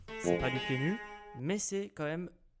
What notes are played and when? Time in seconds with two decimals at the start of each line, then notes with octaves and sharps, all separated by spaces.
0.08 A3
0.24 F2 G#3
0.39 G#3
0.55 G#3